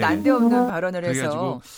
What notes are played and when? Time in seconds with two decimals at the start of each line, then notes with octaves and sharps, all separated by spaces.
0.08 D#4
0.24 D4
0.38 A#3
0.50 B3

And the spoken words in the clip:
난데없는 발언을 해서